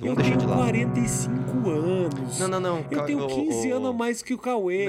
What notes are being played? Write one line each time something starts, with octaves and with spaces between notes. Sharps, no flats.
C#2 B2 F#3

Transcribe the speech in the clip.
Vamos eu deixar de lado. Eu tenho 45 anos. Não, não, não. Eu tenho 15 anos a mais que o Cauê.